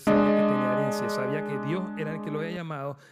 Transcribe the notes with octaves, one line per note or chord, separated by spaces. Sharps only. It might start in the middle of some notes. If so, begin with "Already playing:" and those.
G#3 D4 D#5